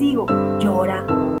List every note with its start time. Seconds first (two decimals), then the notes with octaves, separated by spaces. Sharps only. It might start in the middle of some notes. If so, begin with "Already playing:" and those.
Already playing: A#1 A#2 F#3 B3
0.28 G2 D3 G3 C4 E6
1.08 F1 F2 C3 D#3 E6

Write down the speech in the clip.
digo, llora.